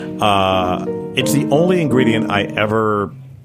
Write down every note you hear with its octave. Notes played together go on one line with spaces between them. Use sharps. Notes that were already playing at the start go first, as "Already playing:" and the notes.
Already playing: F#3 A#3 D#4 A#4
F#3 A#3 D#4
A#4
D#3 A3 D#4 C5
D5
D#3 A3 D#4